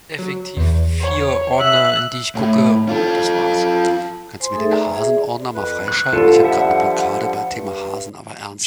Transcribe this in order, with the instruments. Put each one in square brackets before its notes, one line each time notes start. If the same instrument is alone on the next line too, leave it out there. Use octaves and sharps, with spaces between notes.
[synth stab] F#3
E2
[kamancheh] C#5
[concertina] E5 [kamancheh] F#6
[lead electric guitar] A2
F4 A4
[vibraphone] C5 G#5 C6
A3 D#4 G#4 A4 E5
B4 C5 D5 E5 G#5 A#5
G#4 E5
D5
[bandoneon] F2 B4
[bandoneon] C#6 [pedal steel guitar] F#6
[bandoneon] D3 F3 G3 [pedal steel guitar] F4 A4
[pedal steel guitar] E5 F#5
[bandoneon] G2